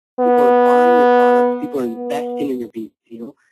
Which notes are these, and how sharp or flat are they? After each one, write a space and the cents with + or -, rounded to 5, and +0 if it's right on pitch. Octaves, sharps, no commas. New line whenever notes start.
B3 -10
B3 -25